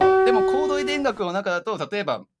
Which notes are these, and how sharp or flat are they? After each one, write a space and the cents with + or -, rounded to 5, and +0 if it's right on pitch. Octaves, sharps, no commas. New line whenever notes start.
F#4 +45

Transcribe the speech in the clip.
でも、行動遺伝学の中だと、例えば、